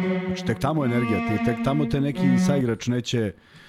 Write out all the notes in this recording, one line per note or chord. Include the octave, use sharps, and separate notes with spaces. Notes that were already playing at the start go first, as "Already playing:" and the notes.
Already playing: F#3
A#3
F#3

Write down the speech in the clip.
Znači, tek tamo je energija, ti, tek tamo te neki saigrač neće